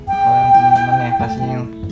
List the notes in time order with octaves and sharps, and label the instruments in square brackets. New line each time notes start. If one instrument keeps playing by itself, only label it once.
[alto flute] G5